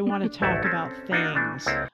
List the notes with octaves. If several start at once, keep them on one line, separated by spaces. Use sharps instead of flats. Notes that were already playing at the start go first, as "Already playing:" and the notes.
D4
A1 D2 A3 E4 F#5 A5
C4 C#4 A4
A#3 D4 D#4 F4 F#4
E3 A3 D4
C#2 A#3 C4 E4 A4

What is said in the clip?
want to talk about things.